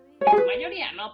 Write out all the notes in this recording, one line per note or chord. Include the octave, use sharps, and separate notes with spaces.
C#5
G#5
G#4
B4